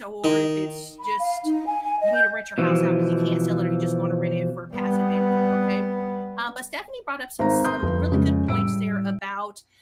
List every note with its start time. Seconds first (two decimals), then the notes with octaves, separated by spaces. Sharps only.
0.24 D#3
1.00 B5
1.19 F5
1.44 D#4
1.67 G#5
1.83 G#5
1.99 D#5
2.15 G6
2.58 B2 E3 F3
4.74 G3 B3
7.39 G#1 A#5
7.65 C6 D#6 G6
7.83 G1 F2
8.12 C#3 G#3
8.48 A2 G3 E6 D7